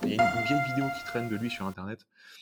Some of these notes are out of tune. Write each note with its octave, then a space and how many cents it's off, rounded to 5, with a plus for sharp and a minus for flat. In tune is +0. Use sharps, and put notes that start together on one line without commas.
F5 -15
F5 -15